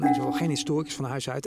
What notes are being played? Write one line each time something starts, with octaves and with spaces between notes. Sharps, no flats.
C#4 D4 A#4 F#5